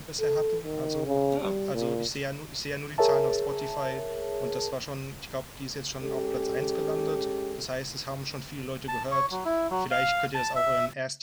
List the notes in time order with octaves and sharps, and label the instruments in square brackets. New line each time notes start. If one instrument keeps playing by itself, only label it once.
[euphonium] A4
D#3
C#3
G3
A#2
[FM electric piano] G#4 A#4 C#5 E5 A5
[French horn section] G#3 C#4 G4 A4
[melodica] A5
C#5
F#3
E4
F#3
F5
A5
E5